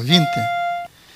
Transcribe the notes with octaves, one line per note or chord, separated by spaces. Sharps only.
F5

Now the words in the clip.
20,